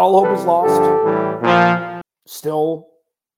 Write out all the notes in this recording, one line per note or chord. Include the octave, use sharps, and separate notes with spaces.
C3 E3 G3 A4 B4
G2 D3 F3 G4 A4
A2 E3 G3
A#2 F3